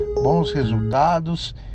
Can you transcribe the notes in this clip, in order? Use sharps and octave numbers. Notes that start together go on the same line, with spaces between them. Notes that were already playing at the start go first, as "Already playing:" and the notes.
Already playing: D2 G#4
G#4
A2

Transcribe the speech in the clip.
bons resultados